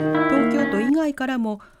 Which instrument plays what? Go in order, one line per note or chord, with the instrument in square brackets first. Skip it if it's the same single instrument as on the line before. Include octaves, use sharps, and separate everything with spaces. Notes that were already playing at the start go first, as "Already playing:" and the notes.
Already playing: [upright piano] D#3
[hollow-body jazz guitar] E4
A#3
C#4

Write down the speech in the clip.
東京都以外からも